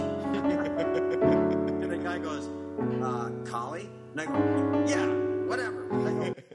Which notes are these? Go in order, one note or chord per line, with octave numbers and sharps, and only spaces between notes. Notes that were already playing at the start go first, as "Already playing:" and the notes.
Already playing: F#2 C#3 G#3 D4 E4
C#4
D4
E4
F#4
F#2 D3 F#3 A3 E4
B2 A3
C#4
G#2 G#3 D4
C#4
D4
F#4
B2 G#3